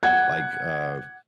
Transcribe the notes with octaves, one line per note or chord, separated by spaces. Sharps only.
F#5 G#6